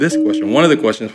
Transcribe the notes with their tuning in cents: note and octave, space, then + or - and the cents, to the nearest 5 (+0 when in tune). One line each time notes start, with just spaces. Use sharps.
D#4 +0 D5 -35